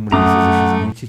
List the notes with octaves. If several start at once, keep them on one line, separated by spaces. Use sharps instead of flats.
F#2 A3 F#5 A#5 D6 D#6